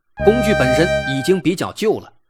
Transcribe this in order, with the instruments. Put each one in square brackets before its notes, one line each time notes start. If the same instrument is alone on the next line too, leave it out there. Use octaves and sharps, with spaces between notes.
[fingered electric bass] C#2 [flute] D#5 [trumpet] G5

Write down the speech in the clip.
工具本身已经比较旧了，